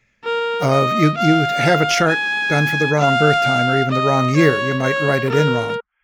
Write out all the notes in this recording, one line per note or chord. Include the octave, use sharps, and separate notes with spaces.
A#4
D#5
F5
G#5
F5
D#5
C#5
C#5
A#4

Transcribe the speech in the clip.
of you you have a chart done for the wrong birth time or even the wrong year. You might write it in wrong.